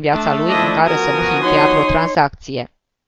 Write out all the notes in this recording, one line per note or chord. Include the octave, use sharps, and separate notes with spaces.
A3 D4
F3 D4 E4 D#5
F3 B3 F#4 A#4 G#5 D#6
D#4 C#5 C6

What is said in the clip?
viața lui în care să nu fi încheiat vreo tranzacție.